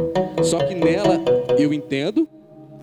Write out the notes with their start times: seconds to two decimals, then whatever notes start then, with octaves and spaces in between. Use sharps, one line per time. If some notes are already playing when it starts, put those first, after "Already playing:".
Already playing: E2
0.16 F#3
0.38 E2
0.60 C#3
0.82 E2
1.04 F#3 E4
1.27 B2
1.49 B2